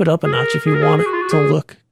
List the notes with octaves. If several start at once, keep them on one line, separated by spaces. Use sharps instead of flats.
G#4
A#4
G#4
A#4
G#4
G#4
F#4
F4
F#4
G#4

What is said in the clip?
it up a notch if you want it to look